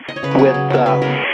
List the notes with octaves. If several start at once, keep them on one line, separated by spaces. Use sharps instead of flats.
D#5
C#5
C#3 B4
A#4
F#3 B3 G#4
C#3
F#3 B3 A#4
C#3 B4
G#3 B3 A#4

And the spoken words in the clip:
with uh,